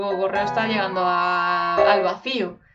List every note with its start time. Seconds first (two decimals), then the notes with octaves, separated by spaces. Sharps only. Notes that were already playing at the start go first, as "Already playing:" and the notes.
0.11 G#4 C#5 F5
0.35 C3 E3 B3 F5 G#5
0.93 A#5 C6 C#6
1.77 G4 C#5 D#5 E5 D6